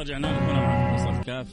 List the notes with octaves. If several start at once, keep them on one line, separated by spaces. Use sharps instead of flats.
F1 B2 F#3 C#4